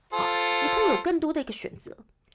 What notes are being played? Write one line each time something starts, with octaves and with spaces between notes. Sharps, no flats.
F4 A4 C5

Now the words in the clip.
好，你可以有更多的一个选择，